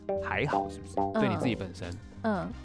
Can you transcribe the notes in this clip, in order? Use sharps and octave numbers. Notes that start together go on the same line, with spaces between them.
G3
G2
G2
A1